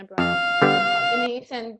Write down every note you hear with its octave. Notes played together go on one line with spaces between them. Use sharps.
F2 F5
D3 G3 B3